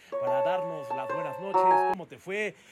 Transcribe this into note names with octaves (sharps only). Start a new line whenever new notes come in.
C#5
A5
A5
C5
F#3
G#5